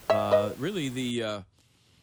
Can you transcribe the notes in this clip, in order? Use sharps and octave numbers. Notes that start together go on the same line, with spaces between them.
C#5 E5
B4 D#5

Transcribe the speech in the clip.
Uh, really, the uh,